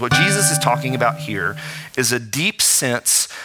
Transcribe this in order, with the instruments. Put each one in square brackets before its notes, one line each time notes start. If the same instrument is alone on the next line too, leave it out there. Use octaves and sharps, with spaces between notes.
[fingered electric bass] D3 D#3 C4 [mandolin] D5 G5 [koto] F#5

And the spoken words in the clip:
What Jesus is talking about here is a deep sense